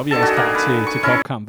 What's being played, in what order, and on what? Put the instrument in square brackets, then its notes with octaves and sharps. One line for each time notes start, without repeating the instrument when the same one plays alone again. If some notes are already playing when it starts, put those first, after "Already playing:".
[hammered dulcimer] D3 D#3 A4 A5
F#4 G#4
A#3
B4
C#6
C#4 E4 A#4